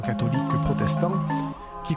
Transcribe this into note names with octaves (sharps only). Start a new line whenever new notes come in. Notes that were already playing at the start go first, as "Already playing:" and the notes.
G#3
D#3
C#4
D#3
G#3
D#3
G#3
D#3
C#4